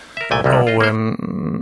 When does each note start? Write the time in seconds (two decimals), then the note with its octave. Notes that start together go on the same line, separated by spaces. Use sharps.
0.17 A#4 E5
0.31 C2 A#2 A3 G5 G#5
0.44 C2 C3 G3 G#3
0.67 F4 C5 D#5
0.81 A#3 C5